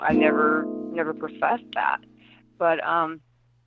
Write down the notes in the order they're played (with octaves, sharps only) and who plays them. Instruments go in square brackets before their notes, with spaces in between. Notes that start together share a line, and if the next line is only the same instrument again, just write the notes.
[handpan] A3 B3 D#4 F4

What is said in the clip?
I never never professed that. But um,